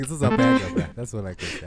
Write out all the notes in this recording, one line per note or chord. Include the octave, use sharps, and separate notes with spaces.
G#2
A3
C4